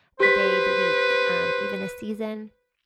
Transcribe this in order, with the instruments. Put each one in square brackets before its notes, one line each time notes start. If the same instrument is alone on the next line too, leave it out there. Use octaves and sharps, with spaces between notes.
[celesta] G4 B6 [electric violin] B4 [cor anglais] C5